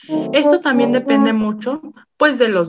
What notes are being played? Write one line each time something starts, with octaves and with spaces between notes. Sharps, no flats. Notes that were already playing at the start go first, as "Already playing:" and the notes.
D#3 F#3 A3 C4 D#4
D4
D3 G3 A#3 C#4
C#4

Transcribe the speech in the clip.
Esto también depende mucho, pues, de los